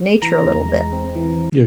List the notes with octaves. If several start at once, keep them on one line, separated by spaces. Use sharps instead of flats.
E3 A#5
E2
G#3
C4
E3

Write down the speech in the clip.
nature, a little bit? Yeah,